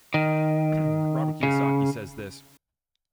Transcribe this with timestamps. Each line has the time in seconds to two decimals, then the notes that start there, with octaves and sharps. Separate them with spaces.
0.14 D#3
1.43 C#3